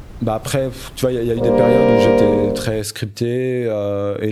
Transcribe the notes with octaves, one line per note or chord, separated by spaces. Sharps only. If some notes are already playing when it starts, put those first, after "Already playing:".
D3 G3 A#3 A#4 C5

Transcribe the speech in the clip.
bah après tu vois il y, a eu des périodes où j'étais très scripté et